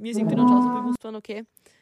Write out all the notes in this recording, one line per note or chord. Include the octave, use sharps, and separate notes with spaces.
G#3
A3
E3
C#3
B3